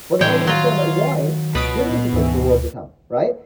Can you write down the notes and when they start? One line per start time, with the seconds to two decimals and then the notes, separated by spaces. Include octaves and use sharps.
0.21 A2 D3 E3 G3 C5 C#5 G5
0.47 D#3 F#3 F4 F5 C6
1.55 C#2 B2 B4 D#6 D7
1.91 A#2
2.13 D2 G#2 E3